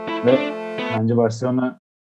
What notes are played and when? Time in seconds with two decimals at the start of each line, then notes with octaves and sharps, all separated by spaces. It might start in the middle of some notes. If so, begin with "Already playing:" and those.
Already playing: F3 A3
0.09 E4
0.28 C4
0.32 D4
0.79 B3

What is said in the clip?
ve bence Barcelona